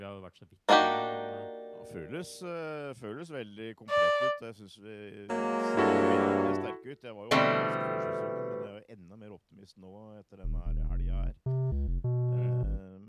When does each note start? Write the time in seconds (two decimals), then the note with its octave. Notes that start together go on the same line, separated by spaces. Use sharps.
0.69 A#3 D4 D#4 F#4 G4
3.90 D5
5.29 F#3 G#3 A#3
5.77 G2 E4 F#4 A4
7.31 B2 D3 E3 G3 A3 C4
10.44 D#1
10.65 D#1
10.89 F1
11.46 C3
11.72 C#2
11.88 F1
12.04 B2
12.63 G#1